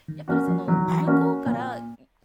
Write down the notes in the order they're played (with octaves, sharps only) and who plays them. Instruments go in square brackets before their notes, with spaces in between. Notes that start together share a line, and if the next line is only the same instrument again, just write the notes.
[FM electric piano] D#3
[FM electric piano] E3 [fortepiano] A#3 C#4 F#4
[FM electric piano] F3
[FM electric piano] E3 [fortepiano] F#3
[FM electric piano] D#3
E3
[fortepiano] A#3 C#4 F#4
A#2